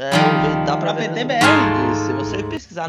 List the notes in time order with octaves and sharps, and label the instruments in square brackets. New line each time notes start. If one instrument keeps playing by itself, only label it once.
[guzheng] D#3 F3 G3
G#2 A3 D#4 F4 F5 G#5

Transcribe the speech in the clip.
É, eu ve- dá pra, Pra ver. PTBR. Isso, se você pesquisar